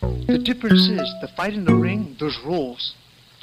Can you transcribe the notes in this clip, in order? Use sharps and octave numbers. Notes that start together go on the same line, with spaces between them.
B1
B3
F#3 G6 G#6
E5
A2 F3 A#3 F#4 C#6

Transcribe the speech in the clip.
The difference is the fight in the ring, there's rules.